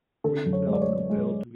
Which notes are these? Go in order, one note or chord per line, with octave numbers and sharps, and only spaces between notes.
D3 A4
F#2
C#5
G#3
D5
C#5
G#3
G#3